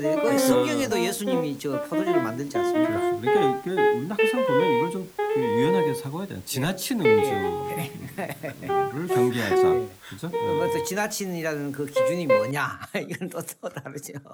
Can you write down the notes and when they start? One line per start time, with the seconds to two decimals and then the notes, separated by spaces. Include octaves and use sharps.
0.04 D#4
0.16 D4
0.27 C#4
0.38 C4
0.50 B3
0.91 A#3
1.27 C4
1.33 B3
1.73 D4
1.93 D#4
2.06 F4
2.14 E4
2.55 F4
2.74 D#4
2.84 E4
2.96 F4
3.27 G#4
3.37 G4
3.77 G#4
4.19 A4
4.37 C5
4.48 B4
4.59 A#4
5.19 G#4
5.30 A4
5.42 A#4
7.05 A4
7.18 G#4
7.31 G4
7.44 G#4
8.69 G4
9.09 F#4
9.51 F#4
10.33 A#4
11.96 C5
12.29 C5